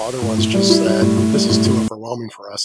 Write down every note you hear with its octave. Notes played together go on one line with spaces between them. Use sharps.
A2
A2
G3
E4
G3
A2
A2
G3
A2
A2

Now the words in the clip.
Other ones just said, this is too overwhelming for us.